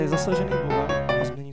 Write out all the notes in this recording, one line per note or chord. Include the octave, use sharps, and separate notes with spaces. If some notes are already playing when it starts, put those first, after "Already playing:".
Already playing: F#3
D2 C#5
C#2 B4
C#2 B4
C#2 A4
C#2 C#5
B2 D5